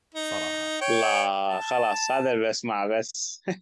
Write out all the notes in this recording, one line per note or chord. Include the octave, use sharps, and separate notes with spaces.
D#4
C#5 G5
A5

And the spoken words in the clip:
بصراحة. الله خلاص هذا اللي بسمعه بس.